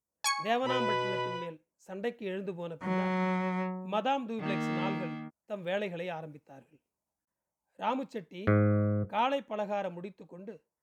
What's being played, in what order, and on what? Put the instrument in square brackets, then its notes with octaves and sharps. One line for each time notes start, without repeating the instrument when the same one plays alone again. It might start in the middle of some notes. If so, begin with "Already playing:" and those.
[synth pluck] G#5 C#6 C#7
[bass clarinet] B2 [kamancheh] B4 B5
[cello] F#3
[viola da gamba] D#3 A#3
[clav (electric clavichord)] G#2